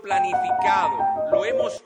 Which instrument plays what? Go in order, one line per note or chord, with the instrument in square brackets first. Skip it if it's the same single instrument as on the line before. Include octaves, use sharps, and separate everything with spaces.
[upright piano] G5
F#5
F#5
A#5
A5
A5
A#5
G5
D#5
D5
C5
D5